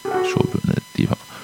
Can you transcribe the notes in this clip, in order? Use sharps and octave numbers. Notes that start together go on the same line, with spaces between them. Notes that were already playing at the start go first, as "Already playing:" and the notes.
F#4 G4 A4 F#5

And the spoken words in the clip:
说不准的地方。